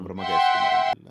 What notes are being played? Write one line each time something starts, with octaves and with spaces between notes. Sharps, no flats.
E5 F#5 G5 C6